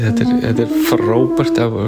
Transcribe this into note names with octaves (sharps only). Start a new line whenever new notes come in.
A#3
B3
D4
D#4
E4
F4
E4
E4
E4